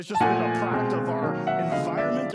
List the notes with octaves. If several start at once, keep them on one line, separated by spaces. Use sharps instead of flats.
A5
A#2 F3 A3 F#5 G#5
B2 G#3 C4
D#3 F#3 A#3
E5 F#5
D3 F3 G#3 B3 D#5 F5
D5 E5